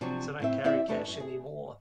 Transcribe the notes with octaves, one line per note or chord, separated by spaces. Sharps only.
C3 F3 F#3 D4 F#4
A2 C4 E5
C4 E4 G4 D5 E5
E2 A3 D4 A4 B4
F#2
G#4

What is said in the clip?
so I don't carry cash anymore.